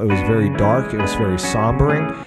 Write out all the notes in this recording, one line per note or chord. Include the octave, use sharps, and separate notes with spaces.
B3 D4 F#4 B4
C#3
E3 A3 C#4 E4
G#3
B3 D4 G#4 B4
F#3
C#4 F#4
C#3
E3 A3 C#4 G#4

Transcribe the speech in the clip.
It was very dark, it was very sombering,